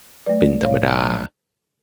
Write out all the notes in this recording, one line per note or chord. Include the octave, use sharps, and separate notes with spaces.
F#3 A3 B4 D5
A2 C#5 F5
F#3 A3